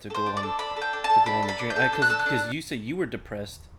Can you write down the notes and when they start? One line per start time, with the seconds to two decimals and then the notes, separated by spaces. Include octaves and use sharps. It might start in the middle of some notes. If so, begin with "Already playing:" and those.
0.10 A4
0.15 C5
0.26 D4
0.37 D5
0.43 A4
0.59 D4 B5
0.76 A4
0.82 G5
0.93 D4
1.04 A5
1.10 A4
1.26 D4 B5
1.43 A4
1.48 B5
1.59 D4
1.70 G6
1.76 A4
1.93 D4 G6
2.02 F#6
2.09 A4 E6
2.19 F#6
2.26 D4